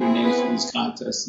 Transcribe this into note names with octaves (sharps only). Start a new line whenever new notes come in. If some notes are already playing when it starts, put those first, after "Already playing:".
Already playing: C4 E4 G#4
B3 B4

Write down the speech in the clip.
their names for these contests.